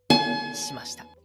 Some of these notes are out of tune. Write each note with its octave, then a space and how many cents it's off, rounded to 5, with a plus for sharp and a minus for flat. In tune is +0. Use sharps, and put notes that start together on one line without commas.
G#5 +45